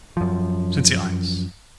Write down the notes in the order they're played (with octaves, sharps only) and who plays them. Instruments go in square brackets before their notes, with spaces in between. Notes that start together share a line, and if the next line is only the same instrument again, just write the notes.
[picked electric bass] F#2 F3